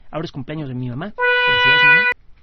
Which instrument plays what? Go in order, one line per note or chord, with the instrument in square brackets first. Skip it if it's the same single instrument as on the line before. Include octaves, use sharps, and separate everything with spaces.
[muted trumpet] B4